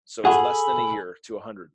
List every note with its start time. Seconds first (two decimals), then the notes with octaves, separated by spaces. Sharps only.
0.25 F4 F#4 G#4 A4 F#5 B5